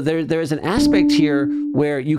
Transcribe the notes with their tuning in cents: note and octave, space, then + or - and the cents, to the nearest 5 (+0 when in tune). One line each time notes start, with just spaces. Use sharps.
D4 -5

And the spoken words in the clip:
there, there is an aspect here where you